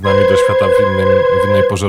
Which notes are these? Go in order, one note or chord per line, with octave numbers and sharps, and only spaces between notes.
B4 C5 C6 G#6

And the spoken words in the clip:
nami do świata w, innym, w innej porze